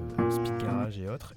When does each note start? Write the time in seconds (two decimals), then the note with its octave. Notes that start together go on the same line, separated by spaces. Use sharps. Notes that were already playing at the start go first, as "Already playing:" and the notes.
Already playing: A#2
0.18 A#2
0.68 B2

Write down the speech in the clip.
speed garage et autres.